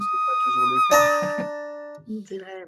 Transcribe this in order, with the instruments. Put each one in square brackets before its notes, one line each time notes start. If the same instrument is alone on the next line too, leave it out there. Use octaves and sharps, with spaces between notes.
[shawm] D#6
[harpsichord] D4 A5 A#5